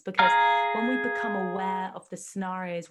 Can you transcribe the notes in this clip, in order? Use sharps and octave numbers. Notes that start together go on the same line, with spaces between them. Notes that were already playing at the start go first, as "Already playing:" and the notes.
G#4 F5 A#5 F6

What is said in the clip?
because when we become aware of the scenarios